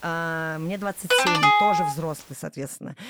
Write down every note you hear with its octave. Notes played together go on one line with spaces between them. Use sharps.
B4
C4
D4
D5
G#4